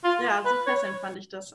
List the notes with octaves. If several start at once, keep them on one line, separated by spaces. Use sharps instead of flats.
F4
B4
C#5